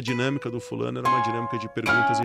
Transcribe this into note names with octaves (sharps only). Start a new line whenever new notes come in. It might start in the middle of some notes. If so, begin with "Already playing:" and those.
B4
C#5 F5 G#5 C6
C#4 E4 F#5 F6 D7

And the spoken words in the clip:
dinâmica do fulano era uma dinâmica de perguntas e